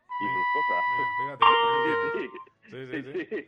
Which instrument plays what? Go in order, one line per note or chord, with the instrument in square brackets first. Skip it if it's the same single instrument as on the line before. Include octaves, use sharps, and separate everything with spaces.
[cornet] B5
[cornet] A#4 [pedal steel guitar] A#5 C6 D6